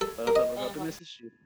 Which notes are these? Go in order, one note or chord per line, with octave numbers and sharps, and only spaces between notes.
A4
A#4
D#5